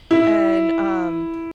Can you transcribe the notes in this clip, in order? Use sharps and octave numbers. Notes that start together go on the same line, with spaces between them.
E4